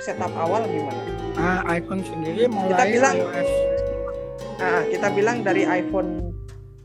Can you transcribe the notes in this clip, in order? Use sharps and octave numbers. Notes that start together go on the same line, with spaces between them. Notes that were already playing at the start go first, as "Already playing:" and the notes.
G#3 G4 A4
G#4 A#4
C4
G4 A4
G#2 F#4 G#4
F3 F4 G4
A#3 E4 F#4
F4 G4
A#2
A#2
F3 G#4 A#4
A3 G4 A4
C4 F#4 G#4
A2 G4 A4
G4 A4
F3 A4 B4
A#4 C5
D#3 B4 C#5
E2
E2
C3
G#3 A#4 C5
A4 B4
B3
G4 A4
G#2 F#4 G#4
E4 F#4
D#3 E4 F#4
F4 G4
B3 D#4 F4
A#2
A#2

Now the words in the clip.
setup awal gimana? ah, iPhone sendiri mulai bilang- iOS Ah, kita bilang dari iPhone